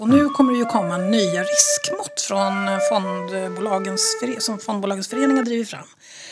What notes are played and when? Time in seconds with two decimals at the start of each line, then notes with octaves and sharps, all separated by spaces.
0.10 D6
0.27 C#6
0.62 F5
0.73 D5
0.86 C#5
0.99 D5
2.34 F5
2.44 F#5
2.53 F5
2.69 D5
3.02 B4
3.37 A4
5.09 A4